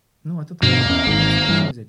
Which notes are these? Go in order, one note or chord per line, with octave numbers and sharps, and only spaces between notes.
G2 B2 A#3
E2 C#4
G#1 G#2
G2 E3